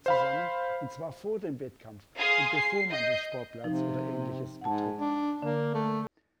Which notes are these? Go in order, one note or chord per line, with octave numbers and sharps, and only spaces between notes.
C5 F5 B5
G#4 F5 G#5 C6 D#6
C7
D#5 G6 C7
C3 F3 D#4
G#2 F#5 A5
D4
D3 A#3
A3